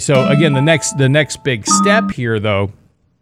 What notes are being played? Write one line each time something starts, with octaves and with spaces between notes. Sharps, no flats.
F#3 G#3 E5
A5
G3 D4 E4 D#6